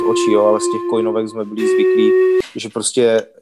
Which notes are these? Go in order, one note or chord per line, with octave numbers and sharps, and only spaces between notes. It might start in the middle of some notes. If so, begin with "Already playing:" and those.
Already playing: F4
F#4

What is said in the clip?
oči, jo, ale z těch coinovek jsme byli zvyklí, že prostě